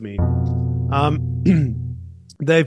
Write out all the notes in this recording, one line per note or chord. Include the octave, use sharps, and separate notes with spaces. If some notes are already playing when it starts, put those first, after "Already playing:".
F2 B2